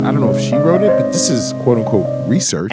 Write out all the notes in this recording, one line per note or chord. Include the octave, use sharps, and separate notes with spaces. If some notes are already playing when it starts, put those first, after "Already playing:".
Already playing: C3 D#3 G#3
C#5
D5
D#5
C5
C#5
C5
C#5
D5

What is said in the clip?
I don't know if she wrote it, but this is quote unquote research.